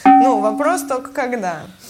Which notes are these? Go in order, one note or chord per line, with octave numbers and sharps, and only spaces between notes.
C#4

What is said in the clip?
Ну, вопрос только когда.